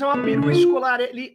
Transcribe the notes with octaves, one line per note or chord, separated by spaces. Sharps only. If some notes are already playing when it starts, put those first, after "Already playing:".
B3
A3
C#3
D3
F4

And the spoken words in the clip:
é uma perua escolar, ele,